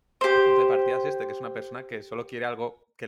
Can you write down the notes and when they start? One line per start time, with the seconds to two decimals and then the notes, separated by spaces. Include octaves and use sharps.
0.21 G4 C5